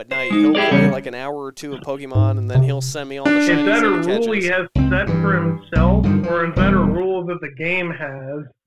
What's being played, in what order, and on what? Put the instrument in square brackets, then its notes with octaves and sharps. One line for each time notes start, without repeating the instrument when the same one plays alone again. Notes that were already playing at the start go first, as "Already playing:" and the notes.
[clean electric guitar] C5
G#3 D#4
E4 G4 G#4 A#4 D5
E2 C#3 G3 C#4
[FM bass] G#2
C3
[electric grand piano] D4
[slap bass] C#2 C4
G2 E3
B1
G2 D3 D#3 F3
F3
E1 D2 G3